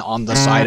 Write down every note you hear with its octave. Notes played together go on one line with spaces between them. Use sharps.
C#3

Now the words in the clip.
on the side